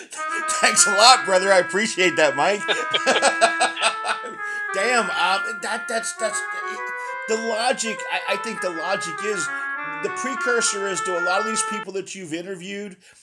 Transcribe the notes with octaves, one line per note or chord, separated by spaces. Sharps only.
D#4
E4
D#4
F4
E4
E4
E4
D#4
E4
A4
G#4
G4
F4
F4
F#4
G#4
G#4
F#4
B4
C5
C5
B4
A4
G#4
A4
G#4
G4
F4
C#4
C#4
D4
F#4
F4
A4
A4
A#4
A4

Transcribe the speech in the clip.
Thanks a lot, brother. I appreciate that, Mike. Damn, um, that that's that's the logic. I, I think the logic is the precursor is to a lot of these people that you've interviewed.